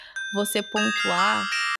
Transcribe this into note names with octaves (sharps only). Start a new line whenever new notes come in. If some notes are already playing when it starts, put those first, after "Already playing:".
G6
D#6 G6 G#6 A#6 E7
F6 C7
D6 E6 C7
F6 A#6 D7 E7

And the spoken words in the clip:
você pontuar,